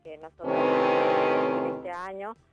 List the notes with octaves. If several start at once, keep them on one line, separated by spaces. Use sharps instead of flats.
A2 C3 D#3 C4 C#4 B4